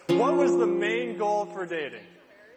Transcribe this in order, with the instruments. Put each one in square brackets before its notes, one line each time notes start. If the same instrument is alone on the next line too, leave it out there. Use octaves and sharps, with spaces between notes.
[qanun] F3 C#4 F4